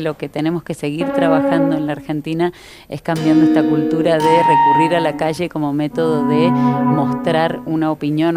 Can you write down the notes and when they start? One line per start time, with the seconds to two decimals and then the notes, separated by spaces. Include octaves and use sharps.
1.01 C#4
3.16 D#3 A#3 B3
4.20 D3 E3 C#4 A#5
5.93 C#3 B3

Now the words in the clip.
lo que tenemos que seguir trabajando en la Argentina es cambiando esta cultura de recurrir a la calle como método de mostrar una opinión